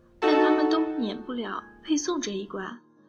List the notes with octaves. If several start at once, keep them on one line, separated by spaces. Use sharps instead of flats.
D#4 F#4 A4 A5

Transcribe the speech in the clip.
但他们都免不了配送这一关。